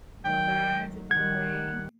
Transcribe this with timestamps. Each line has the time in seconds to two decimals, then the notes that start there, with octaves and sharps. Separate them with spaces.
0.25 D#3 F#3 G5
1.11 D#3 G3 F#5 G#6